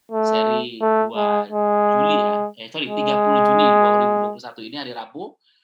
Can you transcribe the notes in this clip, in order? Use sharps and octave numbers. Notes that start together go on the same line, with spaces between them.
A3
A3
G#3
G#3
G#3